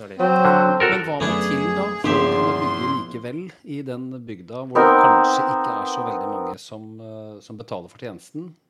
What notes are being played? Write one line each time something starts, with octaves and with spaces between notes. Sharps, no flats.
F#3 C4
D3
F#4 A4 A#4
F#2 D3 F#3 A3 B3 D4 G#4
A#1 E2 G2 C#3 D4 G4 E5 C6
B3 C4 D#4 A#4